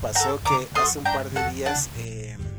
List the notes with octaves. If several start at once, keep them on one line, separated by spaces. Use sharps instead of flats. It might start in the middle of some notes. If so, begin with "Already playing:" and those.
F#4 A4 G5 A#5
D4 A#5 D6
F#4 A4 C6 D#6
D4 G5 A#5
F#4 A4 F#5 A5
D4 F#5 A5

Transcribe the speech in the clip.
pasó que hace un par de días, eh,